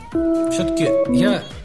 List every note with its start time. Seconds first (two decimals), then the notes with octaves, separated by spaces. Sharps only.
0.15 E4
0.86 C#5
1.09 B3